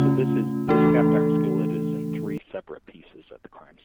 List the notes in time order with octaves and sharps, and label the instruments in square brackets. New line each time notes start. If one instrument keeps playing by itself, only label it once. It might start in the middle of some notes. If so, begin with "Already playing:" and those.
Already playing: [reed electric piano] C#3 [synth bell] A3 C#4 F4
[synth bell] E3 A3 D4 F#4 A4